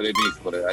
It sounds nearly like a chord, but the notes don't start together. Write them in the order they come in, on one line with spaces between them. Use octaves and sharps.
C6 C#6 D#6 F6